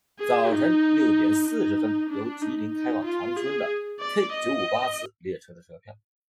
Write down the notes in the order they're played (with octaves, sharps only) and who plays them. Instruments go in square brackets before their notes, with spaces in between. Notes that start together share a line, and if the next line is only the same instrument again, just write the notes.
[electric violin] G#4
D#4
D#4
D4
D#4
D#4
F4
G#4
D5
D#5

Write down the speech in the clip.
早晨六点四十分由吉林开往长春的 K 九五八次列车的车票，